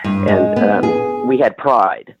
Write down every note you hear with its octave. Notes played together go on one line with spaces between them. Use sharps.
G2
G#3
B3
G#4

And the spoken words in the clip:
and um, we had pride.